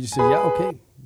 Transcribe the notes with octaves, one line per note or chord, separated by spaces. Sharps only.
G#5
G#4 B4 B5